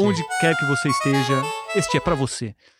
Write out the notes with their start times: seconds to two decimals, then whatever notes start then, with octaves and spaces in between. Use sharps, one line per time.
0.05 B4
0.17 A4
0.30 F#5
0.51 F5
0.89 C#6
1.01 D#5
1.13 G#4
1.29 C#5
1.42 A4
1.68 E5
1.89 B4
2.02 G#4